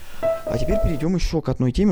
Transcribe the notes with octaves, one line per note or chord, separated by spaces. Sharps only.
E5
D#5
E5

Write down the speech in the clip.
А теперь перейдем еще к одной теме.